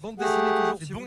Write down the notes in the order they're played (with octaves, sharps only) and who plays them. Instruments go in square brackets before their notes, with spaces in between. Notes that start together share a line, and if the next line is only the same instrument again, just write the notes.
[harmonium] A3 G4 G#4 F#5